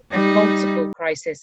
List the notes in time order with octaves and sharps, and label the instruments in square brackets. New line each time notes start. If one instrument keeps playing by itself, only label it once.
[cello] G3 D#4